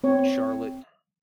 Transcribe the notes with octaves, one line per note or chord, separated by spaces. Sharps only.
C4 C#5